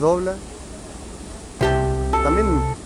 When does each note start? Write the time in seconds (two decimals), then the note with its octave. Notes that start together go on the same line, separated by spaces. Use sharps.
1.61 C2 C3 G4 A5
2.13 A4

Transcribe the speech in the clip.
dobla, también